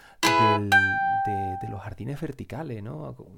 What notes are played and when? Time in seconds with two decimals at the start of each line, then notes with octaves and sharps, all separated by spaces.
0.23 E4 G#4 B4
0.72 G5